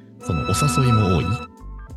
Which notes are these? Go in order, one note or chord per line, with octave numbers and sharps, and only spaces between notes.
D#2 B3 E6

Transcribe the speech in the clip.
そのお誘いも多い。